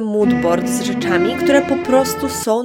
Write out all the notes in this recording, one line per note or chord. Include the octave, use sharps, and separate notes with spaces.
D2 D3 F3 B3
B3
F2 D3 F3 F4
E2 D3 F3 A4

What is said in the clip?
moodboard z rzeczami, które po prostu są